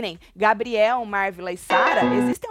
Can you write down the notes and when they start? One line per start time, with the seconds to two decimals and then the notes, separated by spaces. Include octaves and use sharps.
1.70 F#3 B3 C5
1.87 E5 G#5
2.01 B2 B3